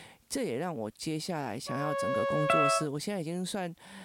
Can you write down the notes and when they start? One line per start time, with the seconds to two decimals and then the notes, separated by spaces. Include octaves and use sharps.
1.69 C#5
2.50 E5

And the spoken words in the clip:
这也让我接下来想要整个工作室，我现在已经算，